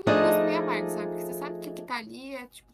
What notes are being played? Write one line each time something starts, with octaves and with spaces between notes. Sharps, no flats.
F3 A3 D4 D#4 G#4 D#5